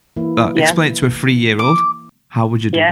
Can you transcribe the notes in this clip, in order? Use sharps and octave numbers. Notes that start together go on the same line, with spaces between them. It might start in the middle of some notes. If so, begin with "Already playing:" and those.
E3 A#3 E4
D6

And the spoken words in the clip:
uh, Yeah. explain it to a three-year-old, how would you do Yeah.